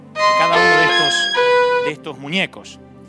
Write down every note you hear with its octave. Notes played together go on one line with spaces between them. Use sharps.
D#5 C6
F4 A4
G#6
B4